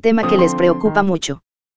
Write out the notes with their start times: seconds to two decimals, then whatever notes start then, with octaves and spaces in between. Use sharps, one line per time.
0.22 D3 F3 C4 D#6
0.39 C6
0.85 D#3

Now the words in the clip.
tema que les preocupa mucho.